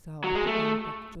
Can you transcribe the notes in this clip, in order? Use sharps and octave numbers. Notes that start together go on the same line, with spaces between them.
F#3
G#3
A3